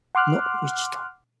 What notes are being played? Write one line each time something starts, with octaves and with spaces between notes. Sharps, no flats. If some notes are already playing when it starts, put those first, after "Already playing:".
F#5 C6 D6 F6 F#6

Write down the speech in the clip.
の道と